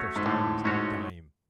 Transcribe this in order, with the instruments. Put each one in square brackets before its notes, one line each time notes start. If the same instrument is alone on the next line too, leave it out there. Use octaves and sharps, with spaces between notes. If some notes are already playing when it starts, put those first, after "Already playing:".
Already playing: [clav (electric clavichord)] A3 C#4 F#4 C#5
[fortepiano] G#2
[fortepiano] A2 [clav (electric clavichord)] D3
[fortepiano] G#2 [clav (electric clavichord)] A3 C#4 F#4 C#5